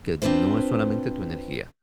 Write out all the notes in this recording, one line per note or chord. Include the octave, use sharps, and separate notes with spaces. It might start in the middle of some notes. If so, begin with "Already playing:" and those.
C4 D4 F4 B4 C5